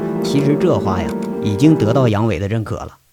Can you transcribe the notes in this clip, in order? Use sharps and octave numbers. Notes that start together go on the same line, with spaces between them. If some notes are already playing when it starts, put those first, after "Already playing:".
Already playing: E3 F3 G3 A3
G3 A#3
A3 C#4
G3 A#3
G3 A#3
E3 G3